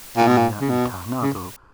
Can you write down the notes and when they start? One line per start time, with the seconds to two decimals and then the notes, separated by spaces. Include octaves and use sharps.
0.17 A#2
0.27 B2
0.37 A#2
0.61 C#3
0.69 B2
1.22 C#3